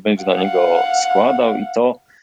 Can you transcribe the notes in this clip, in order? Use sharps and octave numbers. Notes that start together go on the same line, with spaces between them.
F5 F#5